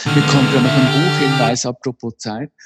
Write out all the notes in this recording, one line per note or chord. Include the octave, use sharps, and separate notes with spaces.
A#2 D3 D#3 F6
G#3 B3
A#2 E5
G4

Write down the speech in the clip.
Mir kommt gerade noch ein Buchhinweis apropos Zeit.